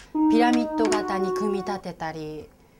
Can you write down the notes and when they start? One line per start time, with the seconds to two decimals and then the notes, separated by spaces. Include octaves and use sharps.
0.15 D#4
0.87 F#4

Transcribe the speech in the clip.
ピラミッド型に組み立てたり